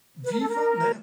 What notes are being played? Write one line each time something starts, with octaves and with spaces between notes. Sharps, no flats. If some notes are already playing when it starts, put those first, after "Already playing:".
B4
A#4
A4
A#4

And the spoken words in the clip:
viva, né?